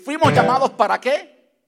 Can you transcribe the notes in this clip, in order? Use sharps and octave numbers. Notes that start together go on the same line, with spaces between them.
D3 F#3
E3 G3